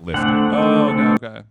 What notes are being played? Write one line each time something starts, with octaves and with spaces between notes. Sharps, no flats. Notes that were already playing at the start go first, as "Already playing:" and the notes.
D3 A3 C4 F#5
D3 A3 C4
D3 A3 C4 A4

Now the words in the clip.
lifting. Oh, okay, okay.